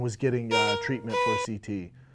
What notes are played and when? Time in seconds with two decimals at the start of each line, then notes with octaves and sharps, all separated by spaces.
0.51 A#4
1.11 B4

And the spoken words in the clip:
was getting uh, treatment for CTE.